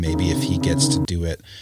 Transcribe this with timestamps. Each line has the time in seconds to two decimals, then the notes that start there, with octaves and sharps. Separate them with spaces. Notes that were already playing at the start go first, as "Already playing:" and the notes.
0.06 D#3
0.14 C#3
0.23 D#3
0.33 C3
0.61 C#3
0.80 D#3